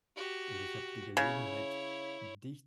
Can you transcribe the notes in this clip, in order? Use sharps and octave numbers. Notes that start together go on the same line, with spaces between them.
F#4 G4
C#3 E4 C#5